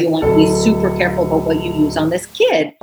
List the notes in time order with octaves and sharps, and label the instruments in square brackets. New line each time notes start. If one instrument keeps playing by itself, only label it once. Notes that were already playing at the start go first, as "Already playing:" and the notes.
[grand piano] D1 A4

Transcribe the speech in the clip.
you want to be super careful about what you use on this kid.